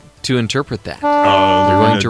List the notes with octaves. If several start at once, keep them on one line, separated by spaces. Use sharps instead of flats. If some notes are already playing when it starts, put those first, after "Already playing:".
D4